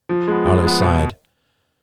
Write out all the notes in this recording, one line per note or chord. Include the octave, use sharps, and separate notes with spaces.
F3
G#3 B3
F3
G#3 B3
B2